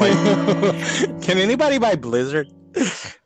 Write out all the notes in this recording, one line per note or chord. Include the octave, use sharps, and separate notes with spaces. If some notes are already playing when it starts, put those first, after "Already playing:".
F#2 E3 C#4 D4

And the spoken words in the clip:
Like Can anybody buy Blizzard?